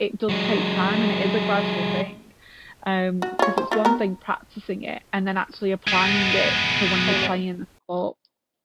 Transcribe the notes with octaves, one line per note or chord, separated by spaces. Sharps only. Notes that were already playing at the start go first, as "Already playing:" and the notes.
F#3 G#3
F#4
F4 C#5
C5
A3 F4
B3 A#4
G#3 B3